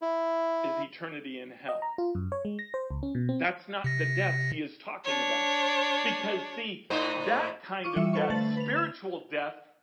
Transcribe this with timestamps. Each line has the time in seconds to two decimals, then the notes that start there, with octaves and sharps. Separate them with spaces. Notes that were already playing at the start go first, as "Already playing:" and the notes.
0.02 E4
1.69 D#5
1.82 A#5
1.98 F4
2.15 F#2
2.32 C#5
2.45 G#3
2.59 A#6
2.74 C5
2.90 C#2
3.03 C#4
3.15 B2
3.29 C4
3.84 C3 A#6
5.04 D4 C#5
6.90 A2 D#4 C5
7.84 F4 C#6 D6 D#7
7.96 E3 G3 E5 C#7 E7
8.13 A4 B4 C5 F5 C#6
8.30 D3 A3 C5 A6 F#7
8.57 B4 F7
8.76 E7